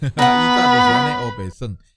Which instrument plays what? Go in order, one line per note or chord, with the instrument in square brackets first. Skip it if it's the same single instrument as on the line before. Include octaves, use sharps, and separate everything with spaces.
[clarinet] B3 [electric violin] B4 B5 [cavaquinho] F#5 A#5